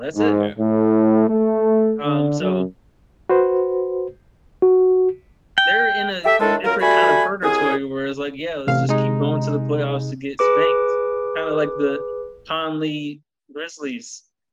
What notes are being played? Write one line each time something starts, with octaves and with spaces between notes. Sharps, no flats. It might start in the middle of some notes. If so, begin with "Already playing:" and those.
G#2
A2
A3
D3
F#2
F#4 B4 C5
F#4
G5
G4 A4 E5
A2 D#3 G#3 D4 A4
F#2 F4 A#4
G3 A3 F#4 G#5 B5
C2 G#4
A1 C3 F5
G#3 D#4
G#4 B4 D6